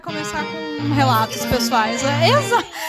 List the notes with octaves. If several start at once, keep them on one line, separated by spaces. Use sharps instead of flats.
G#3
A#4
A#2
D5
A#3
D5
C5
A#2
G4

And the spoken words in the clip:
começar com relatos pessoais. É, exa-